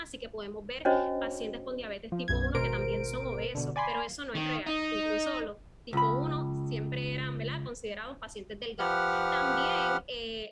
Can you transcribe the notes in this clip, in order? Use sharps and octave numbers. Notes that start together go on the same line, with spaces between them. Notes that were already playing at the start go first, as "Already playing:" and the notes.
C#4 D4 F#4 C5 C#5 D#5
F3
B1 F#2 G#6
G#1 B2 A#4 C5 D7
B2 D3
D5 G#5 B5 C6
D#3
D#4
C#2 B5
F3 G4 B4 F#5 F6